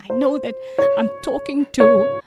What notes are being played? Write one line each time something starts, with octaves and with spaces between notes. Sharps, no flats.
C5
C#5
C#5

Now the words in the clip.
I know that I'm talking to